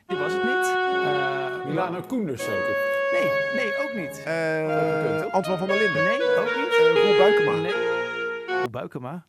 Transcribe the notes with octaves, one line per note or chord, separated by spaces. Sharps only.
F#2 F3 G#3 C#4 F#4
F#2 F3 G#3 C#4
A#2 G#3 B3 D#4
A#2 G#3 B3 D#4 C#5
D#2 C#3 G#3
D#2 C#3 G#3
F2 C#3 G#3 B3 D#4 F5
F2 C#3 G#3 B3 D#4 D#5
C#5
C#5
G#2 D#3 A#3 B4
A#4
A#4
G#2 D#3 A#3 G#4
G#4
A#2 F3 A#3 A#4
A#2 F3 A#3 F#4